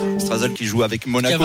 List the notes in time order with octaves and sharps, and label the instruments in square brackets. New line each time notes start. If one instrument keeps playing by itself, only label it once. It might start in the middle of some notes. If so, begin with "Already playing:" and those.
Already playing: [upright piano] G3 A4
G3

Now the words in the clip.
Strazel qui joue avec Il a Monaco.